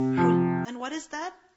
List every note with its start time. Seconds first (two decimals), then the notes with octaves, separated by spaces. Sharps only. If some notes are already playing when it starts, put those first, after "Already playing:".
Already playing: C3
0.17 F3